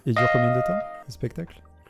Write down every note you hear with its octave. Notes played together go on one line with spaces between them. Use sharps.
D#5 F5